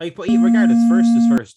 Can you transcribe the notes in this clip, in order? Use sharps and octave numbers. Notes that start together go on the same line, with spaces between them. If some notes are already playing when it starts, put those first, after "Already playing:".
A#3